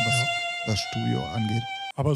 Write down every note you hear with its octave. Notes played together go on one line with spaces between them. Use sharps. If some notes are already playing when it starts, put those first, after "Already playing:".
Already playing: F5
F#5
G5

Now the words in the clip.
was, Ja. was Studio angeht. Aber